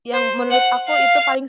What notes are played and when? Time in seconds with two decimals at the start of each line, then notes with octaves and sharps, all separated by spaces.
0.14 C5
0.51 F#5
0.89 F5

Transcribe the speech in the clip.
yang menurut aku itu paling